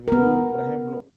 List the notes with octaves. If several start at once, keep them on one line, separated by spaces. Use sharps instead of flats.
B3 A#4